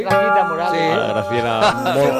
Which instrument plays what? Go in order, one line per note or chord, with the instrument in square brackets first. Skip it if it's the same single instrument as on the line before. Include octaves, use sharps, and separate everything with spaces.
[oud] G3 [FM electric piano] G#5 D6 F6